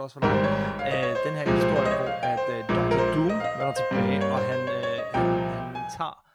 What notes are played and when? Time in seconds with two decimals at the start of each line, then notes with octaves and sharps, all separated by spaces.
0.22 G#1 G#2 G3 A#4
0.33 C5
0.44 C#5
0.79 F5
0.91 D#5
1.03 C#5
1.15 C5
1.46 C2 A#2 F3 G#3
1.60 C5
1.76 C5
1.85 D#5
1.91 C#5
2.06 F5
2.23 G5
2.37 C5
2.69 A#1 A#2 G#3
2.91 A#4
2.98 C5
3.29 D#5
3.40 F5
3.44 D#5
3.60 F5
3.76 C5
3.91 G2 G3 A#3
4.21 C#5
4.37 C5
4.52 C5
4.67 C#5
4.83 C#5
4.98 D#5
5.14 C2 A#2 F3 G5
5.75 G#5